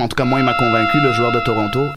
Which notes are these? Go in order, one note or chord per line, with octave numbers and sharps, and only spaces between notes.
F5 E6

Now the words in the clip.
En tout cas, moi, il m'a convaincu, le joueur de Toronto.